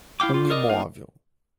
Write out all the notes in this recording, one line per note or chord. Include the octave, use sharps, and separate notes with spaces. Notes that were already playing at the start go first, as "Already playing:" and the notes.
E4 F5 G5 D6
F4
A#4 D5 D#5
A#3 D4 D#4 F5